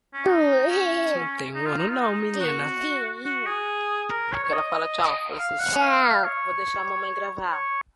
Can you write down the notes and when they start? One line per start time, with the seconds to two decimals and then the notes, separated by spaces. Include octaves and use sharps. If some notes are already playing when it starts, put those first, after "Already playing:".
0.14 C#4
0.27 D#4
0.70 C#4
1.55 D#4
1.66 F4
1.78 D#4
1.89 F4
2.00 D#4
2.40 F#4
3.25 F#4
3.46 G#4
4.10 A#4
4.32 C#5
4.44 C#5
4.53 D#5
5.39 F5
5.60 F#5
5.81 F5
6.02 F5
6.24 C#5
7.52 C#5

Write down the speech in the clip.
Um. Não tem um ano não, menina. Porque ela fala tchau. Fala assim, Tchau. Vou deixar a mamãe gravar.